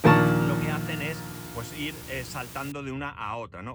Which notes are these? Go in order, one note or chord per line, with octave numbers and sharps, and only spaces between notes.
A#1 D#2 A#2 A5 C#6